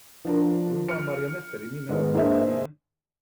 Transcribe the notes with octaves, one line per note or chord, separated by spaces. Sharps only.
F3 D4 A#4
F6 C#7
G#2 D#3 G#3 B3
A#3 D4 G#4 C5 D#5 E5